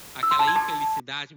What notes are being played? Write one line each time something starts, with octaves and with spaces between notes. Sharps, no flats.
E6
C6
A5
G#6
A5